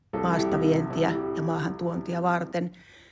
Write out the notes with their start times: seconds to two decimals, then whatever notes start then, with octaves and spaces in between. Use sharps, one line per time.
0.13 C2 A4
0.33 G3 E4
0.38 G4
0.52 C2
0.64 E4
0.71 C3
0.90 C2 E4
1.10 G3
1.15 G4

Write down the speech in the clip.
maasta vientiä ja maahan tuontia varten.